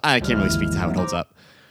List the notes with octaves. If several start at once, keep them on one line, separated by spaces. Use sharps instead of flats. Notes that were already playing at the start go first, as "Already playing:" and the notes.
C#2 F3 G3 F6
G1 D#2 E3 G#3 E4 F6
F#3 A3 B3 D#4
C5 A#5 D6